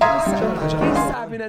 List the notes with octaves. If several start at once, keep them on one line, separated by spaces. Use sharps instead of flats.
E5 F5 A#5 C6 D#6 G#6
G3
F#3 A3
D#3
E2 G#3 B3 C#4 D4
F5 G#5 C6